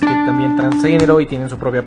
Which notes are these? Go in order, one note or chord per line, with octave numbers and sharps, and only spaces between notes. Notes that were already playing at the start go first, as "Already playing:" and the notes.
D4 A5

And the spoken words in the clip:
que también transgénero y tienen su propia